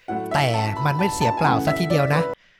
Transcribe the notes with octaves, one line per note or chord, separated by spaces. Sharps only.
A2 F#3 A3 F#5
E5
A5
B5
A5
A5
G#5
C#3 E3 A3 F#5
E5
D5
B4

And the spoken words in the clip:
แต่มันไม่เสียเปล่าซะทีเดียวนะ